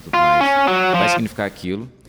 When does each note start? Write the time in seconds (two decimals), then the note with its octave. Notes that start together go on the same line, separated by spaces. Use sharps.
0.14 F4
0.41 C#4
0.68 F#3
0.94 F3